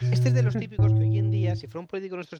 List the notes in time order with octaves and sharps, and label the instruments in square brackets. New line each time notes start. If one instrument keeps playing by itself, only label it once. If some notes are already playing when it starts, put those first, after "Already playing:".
Already playing: [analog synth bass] B2
A2